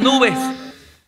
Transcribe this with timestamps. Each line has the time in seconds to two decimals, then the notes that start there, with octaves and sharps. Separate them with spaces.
0.02 C4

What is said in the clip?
nubes